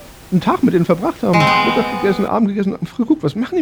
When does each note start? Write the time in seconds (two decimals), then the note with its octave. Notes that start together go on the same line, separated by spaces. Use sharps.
1.33 G#3
1.40 C4
1.47 B3